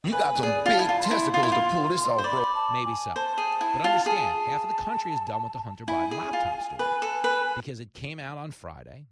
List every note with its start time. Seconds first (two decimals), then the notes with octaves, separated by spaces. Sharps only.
0.13 B4 G#5
0.43 G#4 D5
0.66 F4
0.73 A5
0.79 E4
0.89 F4
0.99 B5
1.03 C6
1.11 E4
1.33 F4 C6
1.43 E4
1.52 F4
2.18 C5
2.24 D5 B5
2.55 A5
2.85 G#5
3.16 C5 A5
3.38 G#4
3.61 E4
3.84 F4
4.06 G#4 A5
5.88 E4 G#5
6.11 G#4
6.33 F4
6.79 B4 G#5
7.02 A4
7.24 B4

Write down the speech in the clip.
You got some big testicles to pull this off, bro. Maybe so. But understand, half of the country is done with the Hunter Biden laptop story because it came out on Friday.